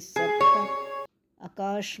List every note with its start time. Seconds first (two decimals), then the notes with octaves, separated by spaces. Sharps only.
0.16 G#4
0.40 C#5